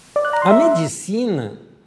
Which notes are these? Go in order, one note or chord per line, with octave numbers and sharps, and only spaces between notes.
D5
F#6
A#5
C6
E5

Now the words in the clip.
a, a, medicina,